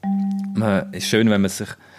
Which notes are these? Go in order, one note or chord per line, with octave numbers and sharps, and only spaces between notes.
G3